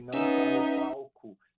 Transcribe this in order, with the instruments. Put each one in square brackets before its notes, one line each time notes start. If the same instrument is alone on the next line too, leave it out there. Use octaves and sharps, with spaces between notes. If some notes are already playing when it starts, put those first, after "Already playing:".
[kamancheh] B3 [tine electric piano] C#4 [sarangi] D#4 [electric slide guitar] E5